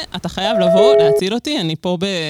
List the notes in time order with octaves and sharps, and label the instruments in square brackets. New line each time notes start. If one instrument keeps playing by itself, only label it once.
[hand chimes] E5
E5
E5
G#4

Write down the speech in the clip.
אתה חייב לבוא להציל אותי, אני פה ב...